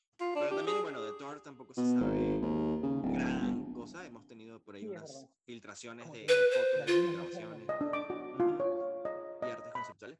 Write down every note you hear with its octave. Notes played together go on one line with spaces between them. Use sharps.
F4
D4
G4
G#4
B2
G#1
D#2
C#3
D1
G1
B4
C5
F4
D#5
D4
D6
F#4
F4
C#5
F5
D#5
D#5
B5